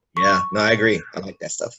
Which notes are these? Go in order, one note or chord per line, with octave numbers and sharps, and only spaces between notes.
C#6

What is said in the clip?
Yeah, no, I agree. I like that stuff.